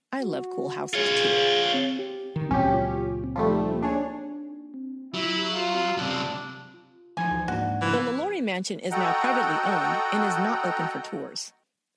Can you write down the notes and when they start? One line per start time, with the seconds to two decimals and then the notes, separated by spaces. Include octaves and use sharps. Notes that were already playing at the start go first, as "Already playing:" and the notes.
0.21 F#4
0.94 F4 G#4 C#5
2.36 D#3
2.51 C#2 A#2 F#3 C#4 G4
3.36 F3 G3 A3
3.83 D4 G#4 C#5
5.14 F#3 E4
5.53 F4
5.97 F#2 C3 D4
7.17 E3 F3 D#4 G#5
7.31 D2
7.48 G#2 A#3 D4 F#4
7.82 A#2 C#3 E3 F3
8.91 F#4 A4 D#5 F#5 G5 A#5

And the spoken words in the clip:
I love cool houses too. The LaLaurie mansion is now privately owned and is not open for tours.